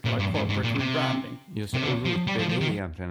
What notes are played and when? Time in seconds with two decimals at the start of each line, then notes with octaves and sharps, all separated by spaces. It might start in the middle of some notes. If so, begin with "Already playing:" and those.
0.05 A#2
0.19 G2
0.34 G#2
0.49 G#2
0.63 A#2
0.79 C3
1.74 C3
1.82 D3
2.05 F3
2.27 G3
2.39 F3
2.49 F3
2.61 D#3